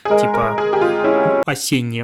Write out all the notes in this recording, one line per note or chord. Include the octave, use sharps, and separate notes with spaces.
G#4
G#3 A#4
A#4
G#3 G#4
G4
F4
C#4 E4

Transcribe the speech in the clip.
типа осеннее.